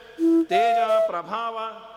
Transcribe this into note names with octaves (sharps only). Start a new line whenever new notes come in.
E4
F5
E5